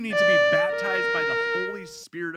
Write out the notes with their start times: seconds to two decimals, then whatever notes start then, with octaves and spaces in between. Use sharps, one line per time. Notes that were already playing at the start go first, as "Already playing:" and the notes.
0.13 D5
0.74 A#4